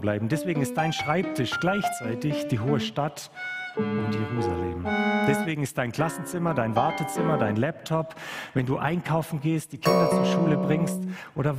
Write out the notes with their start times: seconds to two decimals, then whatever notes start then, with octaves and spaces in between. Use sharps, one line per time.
0.31 D4
0.55 B3
0.78 G5
0.99 C#7
1.23 D#4
1.52 F6
1.84 F5
2.04 B3
2.30 D4
2.67 A3
3.37 F#5
3.77 A2 D3 G#3 A4
4.35 F4 A#4 G#5
4.85 G#3 A3 F#5 G5
5.99 C#3 C4 F4
6.47 G3
6.76 G3 G#4 G5 G#5
6.89 D4 C7
7.15 F#3 G3 A3 C4
9.86 C2 C#6
10.12 F#3